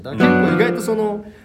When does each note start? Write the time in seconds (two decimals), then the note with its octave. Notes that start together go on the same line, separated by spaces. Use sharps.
0.20 F#3 B3 D4
0.48 F3